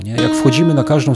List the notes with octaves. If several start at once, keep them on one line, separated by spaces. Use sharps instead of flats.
D#4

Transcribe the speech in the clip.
nie? Jak wchodzimy na każdą